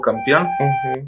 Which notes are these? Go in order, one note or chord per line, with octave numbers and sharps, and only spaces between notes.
G5
G#5
G5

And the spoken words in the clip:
campeón. Ujú.